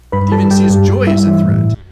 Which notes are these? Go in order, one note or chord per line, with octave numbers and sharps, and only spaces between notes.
G2 B4 B5
G3 A4 A5
G2 G4 G5
G2 G4
G2
G3 E4 E5
E3
A2